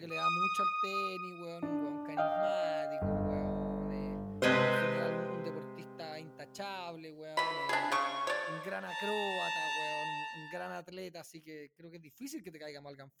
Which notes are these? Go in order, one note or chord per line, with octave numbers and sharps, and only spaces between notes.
D#6
D4
D#5 F5 G5
G1
C3 G#3 B4 C5
E3 B5
D4 G#4
C#3 C#6
C#5 D5
A5 A#5